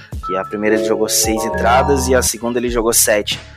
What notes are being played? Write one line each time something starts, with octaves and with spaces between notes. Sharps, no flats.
E6
F4 G#4 A4 C#5 E5
A4 A#4 C#5 G5
F#4 D#5 A#5 C#6
D#2 C#3 F#3 G#4 G#6
F#5 G5 A#5 B5 D6